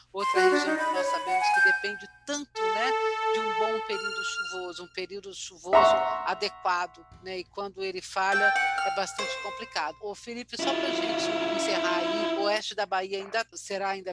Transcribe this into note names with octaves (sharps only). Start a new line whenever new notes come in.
C6
F#4
D4
D#4
B5
C#5
B5
F#5
G#5
G6
A4
F6
E5 F#5 A#5 C6 C#6
A4 G5
F#5
F6
C5
E4 F4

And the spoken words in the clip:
Outra região que nós sabemos que depende tanto né, de um bom período chuvoso, um período chuvoso adequado, né, e quando ele falha é bastante complicado. Ô Felipe, só para a gente encerrar aí, o oeste da Bahia ainda será ainda